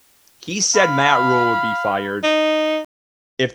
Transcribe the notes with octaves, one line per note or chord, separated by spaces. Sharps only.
F5 B5
D#4